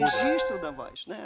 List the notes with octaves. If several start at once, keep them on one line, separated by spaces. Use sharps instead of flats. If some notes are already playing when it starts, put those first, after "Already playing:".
F#5
G#5
C5